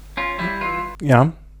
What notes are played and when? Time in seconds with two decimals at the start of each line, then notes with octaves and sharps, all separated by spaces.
0.17 C#4 F4
0.39 G3 E4
0.61 E3 F4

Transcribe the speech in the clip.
Ja,